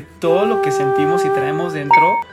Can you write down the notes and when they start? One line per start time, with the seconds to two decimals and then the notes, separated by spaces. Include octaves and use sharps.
0.24 G4
1.91 A#5 C#7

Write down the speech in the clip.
todo lo que sentimos y traemos dentro,